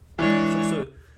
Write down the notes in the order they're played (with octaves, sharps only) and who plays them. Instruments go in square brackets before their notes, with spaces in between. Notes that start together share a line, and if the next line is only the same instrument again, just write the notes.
[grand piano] E3 [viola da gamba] G#3 D4 C#5